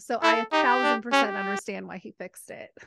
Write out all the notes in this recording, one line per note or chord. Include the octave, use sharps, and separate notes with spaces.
E4 A4
D#4 G4
D4
C#4 G4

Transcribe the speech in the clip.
So I a thousand percent understand why he fixed it.